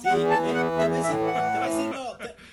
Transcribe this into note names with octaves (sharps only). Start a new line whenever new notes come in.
E2 F#5
E3
A5
E2
E3 F#5
E2
E5
E3
A2 E5
E3
F#5
A2
E3
A2